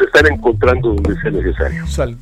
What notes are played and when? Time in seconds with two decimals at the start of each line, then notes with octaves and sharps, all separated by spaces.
0.20 E2
0.34 A3
0.53 G#2
0.66 E2
0.78 C3
0.90 D#2
1.08 E3
1.23 D#3
1.37 A#1
1.58 C#2
1.71 E3
1.85 C#2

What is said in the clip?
están encontrando donde sea necesario. Sale.